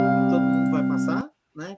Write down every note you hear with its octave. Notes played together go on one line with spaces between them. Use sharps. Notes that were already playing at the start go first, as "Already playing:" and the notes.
Already playing: C3 G3 F5